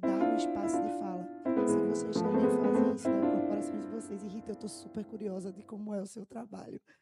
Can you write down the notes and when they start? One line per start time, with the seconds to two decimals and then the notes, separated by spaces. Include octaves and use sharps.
0.03 C4 E4
0.21 D4 F4
0.63 E4
0.73 D4 F4
1.45 C4 E4
1.56 G#3 B3
1.68 E3 G#3
2.15 F3 A3
2.24 G#3 B3
2.34 A3 C4
2.42 G#3 B3
2.63 G#3 B3
2.74 A3 C4
3.05 C4 E4
3.22 D4 F4